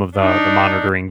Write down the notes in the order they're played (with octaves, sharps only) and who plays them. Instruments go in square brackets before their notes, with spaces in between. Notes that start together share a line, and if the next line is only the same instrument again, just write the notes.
[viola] D4 D#4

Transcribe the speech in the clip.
of the the monitoring